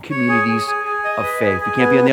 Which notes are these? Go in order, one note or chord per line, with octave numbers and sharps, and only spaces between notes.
C#5
G#4
G#4
G#4
G#4
D#5
B4
G#4
G#4
B3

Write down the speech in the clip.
communities of faith. You can't be on the